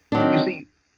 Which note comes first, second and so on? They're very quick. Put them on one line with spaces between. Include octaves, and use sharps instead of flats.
D4 F#3 D#3 C4